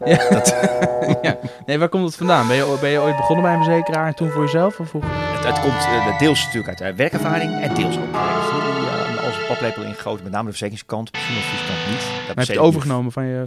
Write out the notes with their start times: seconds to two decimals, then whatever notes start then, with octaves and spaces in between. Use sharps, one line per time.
0.02 C#2 B2
2.20 A4 B4
2.52 C#5
2.94 D5 G#5 A#5
4.19 A4 B4
5.03 F2 C3 D#3 D4 A4
5.47 F5 F#5 B5
5.80 B6
7.12 D3 D#3 G#3 E4 F#5
7.69 E2 A#2 F#4
8.14 F3 G#3 F#4 A4 E5 G#5 D6 F6
11.15 B3 A4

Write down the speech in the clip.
Ja. Dat, ja. Nee, waar komt het vandaan? Ben je, ben je ooit begonnen bij een verzekeraar en toen voor jezelf? Of hoe? Het, het komt eh, deels natuurlijk uit werkervaring en deels ook eh, in de familie eh, als een paplepel ingegoten. Met name de verzekeringskant, pensioenadvieskant niet. Daar heb je het overgenomen van je...